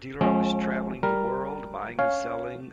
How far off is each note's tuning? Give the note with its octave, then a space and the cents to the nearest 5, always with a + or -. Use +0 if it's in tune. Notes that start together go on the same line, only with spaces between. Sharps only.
F3 +35 G#3 +30 C#4 -30
G3 +0 A#4 +0
C#4 +10 C#5 +0 F5 +0